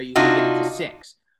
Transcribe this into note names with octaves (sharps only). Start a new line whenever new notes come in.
C3 D4 D#4 F4 F#4